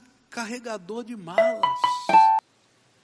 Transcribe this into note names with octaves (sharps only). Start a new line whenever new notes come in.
E5
B5
B5
G5 A5